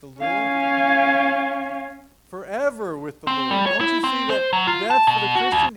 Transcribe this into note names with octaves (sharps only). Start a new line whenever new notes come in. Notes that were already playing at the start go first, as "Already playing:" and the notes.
C#4 F5 G#5
C4
G3
C#5
E4
C4
C5
F#3
F4
A5
B2
F#4
D#2